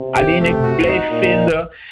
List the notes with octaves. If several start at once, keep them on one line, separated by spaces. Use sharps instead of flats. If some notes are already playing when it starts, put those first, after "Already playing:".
Already playing: C3
G4
A3
F#4
D#4
A#2 D#4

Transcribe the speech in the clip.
Alleen ik blijf vinden,